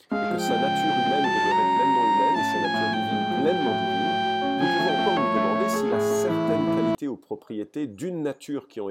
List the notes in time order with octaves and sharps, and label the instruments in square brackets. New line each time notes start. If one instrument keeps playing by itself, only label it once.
[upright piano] G#3 [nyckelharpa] F5
[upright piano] F3
[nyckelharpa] G5
[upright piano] G#3
C#3
F3
G#3
[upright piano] F#3 [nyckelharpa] A5
[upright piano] F#3
[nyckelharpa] A#5
[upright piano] C#4
C#4
C#4
C#4
[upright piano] A2 [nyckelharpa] A5
[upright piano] F3
[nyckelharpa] G#5
[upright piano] A2
[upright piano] A2 [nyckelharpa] G5
[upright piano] G#3
F3
[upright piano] F#3 [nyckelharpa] G5
[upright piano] A2
F#3
A2
F#3
C#4
[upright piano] F3 [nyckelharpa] G#5
[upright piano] A3
[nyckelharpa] G5
[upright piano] A3
[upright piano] A3 [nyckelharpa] C#5
[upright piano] A3
A3
[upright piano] A3 [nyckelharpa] G#4
[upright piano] A2
A3
[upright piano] E3 [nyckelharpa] E4
[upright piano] A2
E3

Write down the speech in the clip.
et que sa nature humaine demeurait pleinement humaine et sa nature divine pleinement divine, nous pouvons encore nous demander s'il a certaines qualités ou propriétés d'une nature qui ont